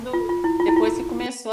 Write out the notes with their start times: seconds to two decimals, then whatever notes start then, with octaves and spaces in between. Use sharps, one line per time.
0.13 F4
0.29 F4
0.44 E4
0.60 F4
0.68 E4
0.76 F4